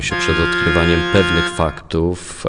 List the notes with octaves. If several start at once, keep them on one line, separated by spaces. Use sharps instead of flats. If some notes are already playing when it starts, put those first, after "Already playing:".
F3 F4 G#6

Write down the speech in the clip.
się przed odkrywaniem pewnych faktów,